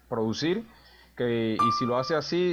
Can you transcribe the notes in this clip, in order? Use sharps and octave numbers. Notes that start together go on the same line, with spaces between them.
D6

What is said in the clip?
producir. Que, y si lo hace así,